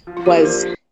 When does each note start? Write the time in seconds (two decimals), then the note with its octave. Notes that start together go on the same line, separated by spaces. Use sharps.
0.07 F3
0.17 F4
0.26 A#3 D4 G4
0.36 A#4
0.45 F3 C5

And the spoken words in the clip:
was